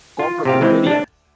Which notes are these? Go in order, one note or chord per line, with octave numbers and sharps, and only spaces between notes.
F4
C3 G4 F5
E3 G#3 C4
D4